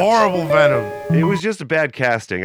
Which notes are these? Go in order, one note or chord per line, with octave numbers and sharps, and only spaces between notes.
C#5
E4
D5
G#4
E3
B5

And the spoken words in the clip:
a horrible Venom. It was just a bad casting.